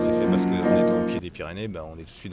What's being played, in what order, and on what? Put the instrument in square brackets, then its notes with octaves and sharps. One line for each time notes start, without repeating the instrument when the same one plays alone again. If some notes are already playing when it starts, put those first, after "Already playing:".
Already playing: [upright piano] F3 A#3 D#4
[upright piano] F#2 [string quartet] F#3
[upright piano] F3 A#3 D#4